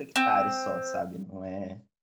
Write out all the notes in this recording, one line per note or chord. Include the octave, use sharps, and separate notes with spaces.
C4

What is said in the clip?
hectares só, sabe? Não é